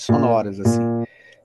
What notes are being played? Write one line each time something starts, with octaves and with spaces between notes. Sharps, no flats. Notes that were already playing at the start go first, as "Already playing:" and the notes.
A#2
A#2